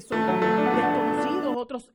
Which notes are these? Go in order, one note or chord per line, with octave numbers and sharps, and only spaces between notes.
A3
F#3
A3
D4
B3
A3
B3
D4